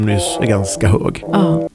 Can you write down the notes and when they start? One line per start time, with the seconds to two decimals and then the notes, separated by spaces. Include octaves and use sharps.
0.09 F3
0.27 E3
0.39 F2
0.51 G2
0.77 E3
1.22 G#2
1.26 G2 E3